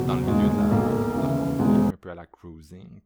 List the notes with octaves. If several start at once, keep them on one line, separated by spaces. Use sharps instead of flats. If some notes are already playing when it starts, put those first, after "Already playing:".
Already playing: F#1 E2 B2 F#4
E1 D#2 D#3 G#3
G#3
B1 B2 A#3
D#2 C#3 E3
E1 E2 D#3 G#3